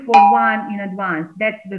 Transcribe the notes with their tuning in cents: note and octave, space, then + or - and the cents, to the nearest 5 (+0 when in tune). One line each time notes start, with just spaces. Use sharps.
G5 +45 B5 -35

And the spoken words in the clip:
for one in advance. That's the